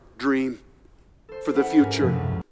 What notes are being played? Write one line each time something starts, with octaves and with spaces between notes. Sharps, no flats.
A4 C5
C#4 E4 G4 B4 F#5
G#2 C4 G4 A#4 G#5
F#2 A2 C3 F3 A3 C#4
C#2 B2 C4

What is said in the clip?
dream for the future?